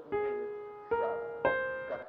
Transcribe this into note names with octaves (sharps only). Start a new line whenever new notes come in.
G#4
A#4
C5